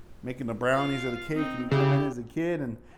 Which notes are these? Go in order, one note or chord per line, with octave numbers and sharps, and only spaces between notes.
F4 F5
C4 D#4
C#3 E4 G4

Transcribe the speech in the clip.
making the brownies or the cake, and you come in as a kid and